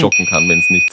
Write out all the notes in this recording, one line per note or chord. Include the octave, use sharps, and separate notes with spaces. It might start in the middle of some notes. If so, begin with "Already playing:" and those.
D#7
D#7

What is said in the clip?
schocken kann, wenn es nicht.